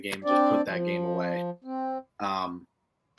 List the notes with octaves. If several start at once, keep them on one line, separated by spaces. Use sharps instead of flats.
C4 D4 D5
F3
C4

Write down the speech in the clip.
game and just put that game away. Um,